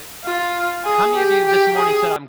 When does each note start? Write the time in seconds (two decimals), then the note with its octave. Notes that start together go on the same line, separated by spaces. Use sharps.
0.24 F4
0.84 G#4
1.15 G4
1.46 G4
1.77 G#4